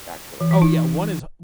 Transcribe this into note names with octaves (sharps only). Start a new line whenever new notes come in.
E3
E3
D#4